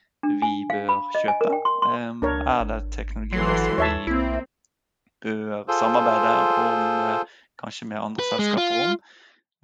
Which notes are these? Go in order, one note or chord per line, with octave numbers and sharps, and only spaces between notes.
D4
G#5
F5
B5
D#5
G#5
A#4
G5
C6
C6
C#2 D4 A#4 C#5
G#1
E3 F#3 A4 C6
D#2 C#5 E5 A5
B1 A#3 C4 E4
F4 G#4 A4 C5
B4
G#3
F4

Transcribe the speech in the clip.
vi bør kjøpe. Eh, er det teknologier som vi bør samarbeide om, eh, kanskje med andre selskaper om.